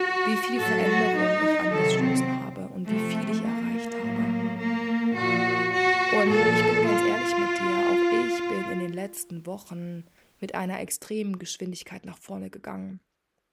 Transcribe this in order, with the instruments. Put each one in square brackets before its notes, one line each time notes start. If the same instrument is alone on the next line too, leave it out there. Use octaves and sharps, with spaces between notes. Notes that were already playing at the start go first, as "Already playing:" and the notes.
Already playing: [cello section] F#4
A2 F#3 A4
F#4
D#4
C3 D#3 F#3 A4
C4
C3 F3 A3
A#3
A2 F#3
A#3
A#2 F3 F#4
F#4
A#2 F3 A4
F4